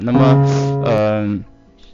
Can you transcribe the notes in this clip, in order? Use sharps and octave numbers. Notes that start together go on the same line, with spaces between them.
C#3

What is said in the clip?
那么，嗯，